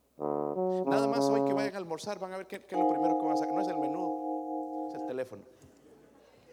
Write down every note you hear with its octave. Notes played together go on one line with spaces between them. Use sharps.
D2
F#3
C#3
C#3
D#4 A#4 C5 F5 F#5 G#5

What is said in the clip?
Nada más hoy que vayan a almorzar van a ver qué, es lo primero que van a sacar. No es el menú, es el teléfono.